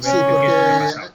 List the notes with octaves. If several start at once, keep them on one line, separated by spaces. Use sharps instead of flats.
C#4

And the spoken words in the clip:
Ver Sí, qué, porque qué es lo que ha pasado.